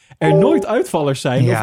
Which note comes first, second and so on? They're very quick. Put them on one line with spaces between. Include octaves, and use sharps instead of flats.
G#5 G4 D5